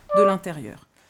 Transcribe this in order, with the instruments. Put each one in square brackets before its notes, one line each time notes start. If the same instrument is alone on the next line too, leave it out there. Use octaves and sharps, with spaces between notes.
[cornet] D5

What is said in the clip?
de l'intérieur.